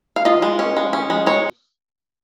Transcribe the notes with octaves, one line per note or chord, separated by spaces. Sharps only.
F5
F4 D#5
G#3
C#4
G#3
C#4
G#3
G#3 C#5